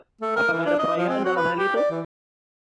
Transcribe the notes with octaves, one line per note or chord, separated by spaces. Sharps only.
A3
A#4
E3
D4
D#5
F3
C4
F#4
B4
G4
D5
E3